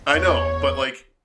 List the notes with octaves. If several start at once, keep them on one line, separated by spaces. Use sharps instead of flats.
E2 C#5